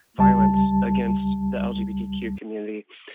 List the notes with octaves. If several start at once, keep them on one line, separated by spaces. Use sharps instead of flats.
C#2 G3 A5